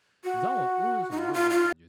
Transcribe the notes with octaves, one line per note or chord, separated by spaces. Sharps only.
F#4
D#4
F4
F4
F4